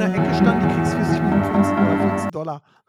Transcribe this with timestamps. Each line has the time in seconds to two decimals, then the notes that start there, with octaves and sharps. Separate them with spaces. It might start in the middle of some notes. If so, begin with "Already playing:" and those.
Already playing: F#3
0.17 E2
0.40 F#3
0.63 E2
0.86 E2
1.08 E2
1.32 G2
1.54 G2
1.77 G2
2.00 G2